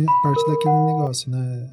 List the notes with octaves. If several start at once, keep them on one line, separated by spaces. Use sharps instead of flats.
B5
A#4
F#5